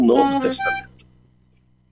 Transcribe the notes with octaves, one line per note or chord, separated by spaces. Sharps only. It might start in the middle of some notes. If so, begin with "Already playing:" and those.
C#4
C4
G5